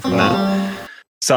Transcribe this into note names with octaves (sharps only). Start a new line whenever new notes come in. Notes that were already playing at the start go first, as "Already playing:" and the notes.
C4
A#2
A3
F3
G3